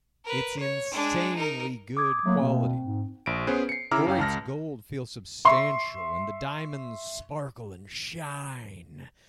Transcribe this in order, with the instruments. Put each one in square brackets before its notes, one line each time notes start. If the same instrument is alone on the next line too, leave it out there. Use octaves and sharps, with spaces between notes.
[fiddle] A#4 B4
C#5
G#3 D4
D#4 A#4
[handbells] D6 D#6 G#6
[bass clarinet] F#3 [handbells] A3 A#3
[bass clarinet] B2 [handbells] C4
[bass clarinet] G#2
[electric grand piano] A#1 D7
B3 C#4 G#4 B4 C5
C7 C#7
C#3 E4 A#5 D6 E6 F6
F#2 C#4 F5 G5
C#2 A5 F6 A#6
[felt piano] E5 C6 C#6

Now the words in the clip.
It's insanely good quality. Aurate's gold feels substantial and the diamonds sparkle and shine.